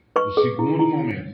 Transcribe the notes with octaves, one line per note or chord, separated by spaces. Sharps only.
B4 C#6
G#4
E4
E4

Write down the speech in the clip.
o segundo momento.